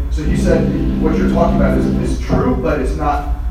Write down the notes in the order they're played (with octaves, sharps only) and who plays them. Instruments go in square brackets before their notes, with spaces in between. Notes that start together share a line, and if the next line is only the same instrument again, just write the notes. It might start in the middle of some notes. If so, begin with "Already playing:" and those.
[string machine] C#3 G3 A3 C4 E4